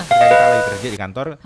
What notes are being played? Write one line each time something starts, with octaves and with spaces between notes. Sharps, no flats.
F5
D#5
B4